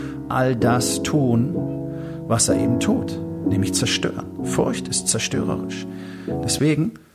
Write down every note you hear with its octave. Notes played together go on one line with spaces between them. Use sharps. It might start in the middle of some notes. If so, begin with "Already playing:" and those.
Already playing: C#2 C3 D#3
F#2 E3 G#3 C4
C#2 C#3 E3
G#1 F#2 E3 A3 C#4
F#2 D#3 F#3 C#4 E4
C2 C3 F#3
A2 F#3 C#4
E2 C#3 E3